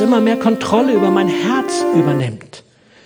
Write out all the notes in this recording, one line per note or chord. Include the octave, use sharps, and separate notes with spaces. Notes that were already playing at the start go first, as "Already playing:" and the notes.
Already playing: C4
D4
F4
G4
F4
D4
C4